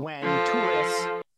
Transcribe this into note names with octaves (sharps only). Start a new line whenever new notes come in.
F3 A4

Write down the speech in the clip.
when tourists